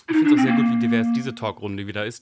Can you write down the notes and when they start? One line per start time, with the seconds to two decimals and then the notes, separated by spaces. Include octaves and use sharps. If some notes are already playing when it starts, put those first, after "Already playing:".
0.09 E4
0.13 D#4
0.25 D4
0.37 C4
0.48 A#3